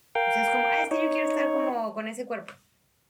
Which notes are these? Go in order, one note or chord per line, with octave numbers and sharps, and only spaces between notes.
A#4 F5 G5
D#4 C#5